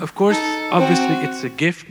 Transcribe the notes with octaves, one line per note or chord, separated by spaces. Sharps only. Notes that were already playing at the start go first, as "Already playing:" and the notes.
D#4 A4
C4 F#4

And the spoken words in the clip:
Of course, obviously, it's a gift.